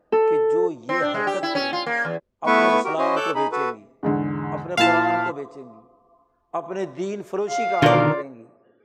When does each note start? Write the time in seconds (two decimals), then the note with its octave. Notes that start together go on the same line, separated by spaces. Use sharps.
0.12 A4
0.89 C4
1.02 D4
1.14 G#3
1.27 G4
1.43 E4
1.55 C#4
1.73 F4
1.86 A#3
2.05 E2
2.47 A3 B3 E4 B4 C#6
2.85 F#4 G4 A#4
2.98 C#4 E4 F#4 C5 D#5
3.16 A4 C#5 D6 E6 F#6 G6
3.35 D#4 G#4 B5
3.52 F#4 A4 B4
4.03 E2 G#2 D3
4.77 A#2 E4 F4 F5 A5
7.49 F5
7.82 B2 D3 D#3 F4 A#4 D5